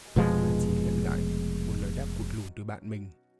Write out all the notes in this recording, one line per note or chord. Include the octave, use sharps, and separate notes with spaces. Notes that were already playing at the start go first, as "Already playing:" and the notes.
F1 B2 F3 G#3